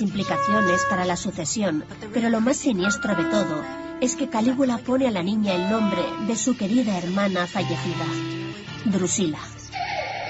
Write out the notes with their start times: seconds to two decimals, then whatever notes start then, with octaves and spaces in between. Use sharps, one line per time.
0.23 C#5
2.84 F6
3.12 E4
5.44 D4 E5
5.77 E4
7.56 C3
7.89 E4